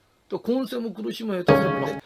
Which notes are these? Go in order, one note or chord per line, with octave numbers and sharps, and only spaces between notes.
C#2 C#4